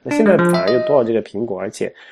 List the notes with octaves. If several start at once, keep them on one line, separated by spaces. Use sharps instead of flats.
D4
G#3
F3
E5
D#5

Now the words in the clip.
那现在反而又多了这个苹果，而且